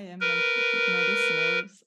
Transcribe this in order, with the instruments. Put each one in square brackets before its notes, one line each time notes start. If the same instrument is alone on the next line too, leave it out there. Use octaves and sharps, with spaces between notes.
[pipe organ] A#4 B4